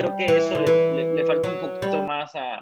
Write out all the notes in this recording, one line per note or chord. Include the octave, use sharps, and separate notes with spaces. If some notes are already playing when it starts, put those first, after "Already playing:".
Already playing: G3
E3
D3
E3
F#3
G3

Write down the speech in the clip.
creo que eso le, le, le, falta un poquito más a...